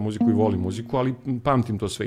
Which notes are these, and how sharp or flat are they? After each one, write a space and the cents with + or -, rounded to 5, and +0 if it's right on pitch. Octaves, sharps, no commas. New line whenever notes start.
A#3 +30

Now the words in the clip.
muziku i voli muziku, ali pamtim to sve